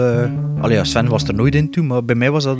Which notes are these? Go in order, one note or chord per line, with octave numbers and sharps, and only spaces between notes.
D3
C#4
D3
D3 A3
D2 C#4
D3 D4
D2 C#4
D2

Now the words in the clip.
eh, Allee, ja, Sven was er nooit in toen, maar bij mij was dat...